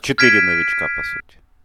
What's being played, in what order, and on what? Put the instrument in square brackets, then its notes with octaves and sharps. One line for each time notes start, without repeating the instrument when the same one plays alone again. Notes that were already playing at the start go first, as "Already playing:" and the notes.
[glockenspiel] F6 G#6 B6 D7 E7